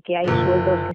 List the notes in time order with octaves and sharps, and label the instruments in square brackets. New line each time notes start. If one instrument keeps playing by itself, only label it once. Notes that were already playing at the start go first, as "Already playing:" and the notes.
[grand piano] F#1 D3 F3